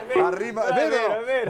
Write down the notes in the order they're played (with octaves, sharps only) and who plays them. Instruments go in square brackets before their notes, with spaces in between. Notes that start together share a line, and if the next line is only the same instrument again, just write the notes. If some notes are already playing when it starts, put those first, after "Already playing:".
[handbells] F#4